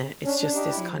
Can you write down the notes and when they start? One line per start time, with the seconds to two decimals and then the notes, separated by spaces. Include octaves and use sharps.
0.24 C#4 D4
0.39 D4
0.54 D#4 G4
0.68 E4